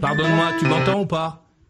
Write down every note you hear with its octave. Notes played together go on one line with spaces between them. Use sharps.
A6
E4
C3 D#7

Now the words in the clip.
Pardonne-moi, tu m'entends ou pas